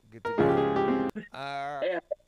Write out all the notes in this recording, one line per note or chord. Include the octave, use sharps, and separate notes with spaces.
A#4
C#2 C#3 F3 G#3 G#4
G4
G#4
G4
C4